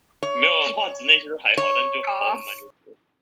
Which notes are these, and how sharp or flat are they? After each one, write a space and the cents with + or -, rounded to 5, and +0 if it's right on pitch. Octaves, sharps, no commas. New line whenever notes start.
C#5 +20
C#5 -10